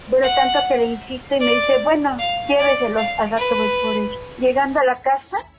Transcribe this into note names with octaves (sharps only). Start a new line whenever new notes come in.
F#5
D5
F5
D5
F5
B4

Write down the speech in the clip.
Pero tanto que le insisto y me dice, bueno, lléveselos, al rato voy por ellos. Llegando a la casa,